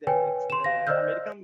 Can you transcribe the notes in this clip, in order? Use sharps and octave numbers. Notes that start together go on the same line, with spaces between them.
B4 C#5 G5 G#5
C6 E7
F5 A#6
C5 D5 D#5 E6 F6 G6